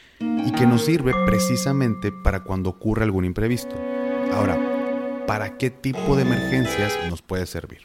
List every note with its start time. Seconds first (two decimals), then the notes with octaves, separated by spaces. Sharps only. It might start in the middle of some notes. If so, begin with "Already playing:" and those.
0.20 A#3 D#4
0.37 C#4 G5
0.54 D#3 A#3
0.74 A#4
1.10 F#3 C5 D6 C7
3.51 B3 C#4
5.94 F#2 A2 G#3
6.24 C2 A6
6.65 G#4 B4 E5 G5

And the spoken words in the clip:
y que nos sirve precisamente para cuando ocurre algún imprevisto. Ahora, ¿para qué tipo de emergencias nos puede servir?